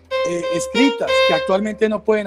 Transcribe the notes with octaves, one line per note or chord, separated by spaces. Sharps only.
C5
C5
A#4
C5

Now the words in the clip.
eh, escritas que actualmente no pueden